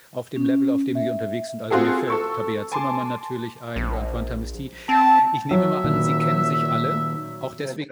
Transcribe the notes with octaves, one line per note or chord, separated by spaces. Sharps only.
C#4
E5
C4 F4 F#4 G#4 A4
A4 C#6 E6
G#5 A5 C6 D6
A#1
C4 A5
F#3 E5
A#2 D#3